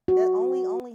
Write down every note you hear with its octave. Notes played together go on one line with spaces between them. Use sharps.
F#4